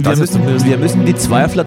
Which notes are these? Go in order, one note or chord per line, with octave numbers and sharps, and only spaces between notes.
A#2 F#3 B3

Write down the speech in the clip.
wir, ist müssen, zumindest- wir müssen die Zweifler